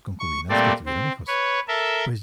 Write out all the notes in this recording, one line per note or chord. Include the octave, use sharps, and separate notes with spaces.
C#6
A#2 G3 A3 C4 D5
C4
B4 C#5
A4 A#4 E5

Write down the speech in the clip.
concubinas que tuvieron hijos pues